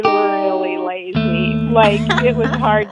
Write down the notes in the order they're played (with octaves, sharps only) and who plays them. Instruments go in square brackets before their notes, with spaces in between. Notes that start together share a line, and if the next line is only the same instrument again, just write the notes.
[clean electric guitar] D#4 G4
D#2 A3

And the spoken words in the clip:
really lazy. Like, it was hard